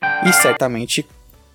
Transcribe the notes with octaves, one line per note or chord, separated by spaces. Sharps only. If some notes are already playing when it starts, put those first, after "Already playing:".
D3 G5
D3 F5
D5